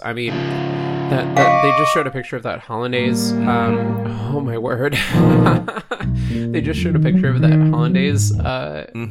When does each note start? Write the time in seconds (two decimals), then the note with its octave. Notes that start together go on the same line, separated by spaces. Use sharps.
0.28 C#3 F3
1.37 D#5 F5 C#6 D6
2.91 A2 G3 A#3
5.09 F1 B1 A#2 D#3 F3
6.03 B1
6.30 A#2
6.61 D2
6.78 F2
6.90 D#3
7.10 F#3
7.24 B2
7.40 D#3
7.74 D#3
7.89 F#3
8.09 G#2
8.34 D#1